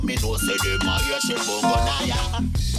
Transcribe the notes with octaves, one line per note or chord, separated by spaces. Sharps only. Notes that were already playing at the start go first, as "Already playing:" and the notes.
F6
A5
F4 A#4 D5